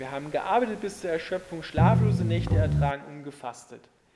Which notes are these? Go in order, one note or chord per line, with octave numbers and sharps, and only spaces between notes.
E2 B2 F3
A2
A1
A#1 G2
D2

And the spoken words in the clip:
Wir haben gearbeitet bis zur Erschöpfung, schlaflose Nächte ertragen und gefastet.